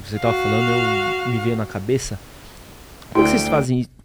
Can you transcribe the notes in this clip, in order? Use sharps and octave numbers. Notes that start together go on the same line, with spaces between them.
F#4 F5
D2 E4 G5